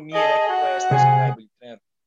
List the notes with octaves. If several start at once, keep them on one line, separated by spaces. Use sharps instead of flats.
G#4 A4 D#5
F#4 F#5
C3 G#4 G#5